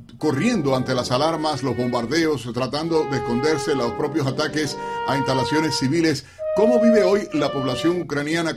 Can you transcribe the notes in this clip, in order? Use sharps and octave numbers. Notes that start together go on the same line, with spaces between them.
F2 D3 F#3 G4
G4
F#4
G#4
F2 D3 G3 B3
A#4
D#5
A#2 F#3 B3 D5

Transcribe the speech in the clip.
corriendo ante las alarmas, los bombardeos, tratando de esconderse, los propios ataques a instalaciones civiles. ¿Cómo vive hoy la población ucraniana?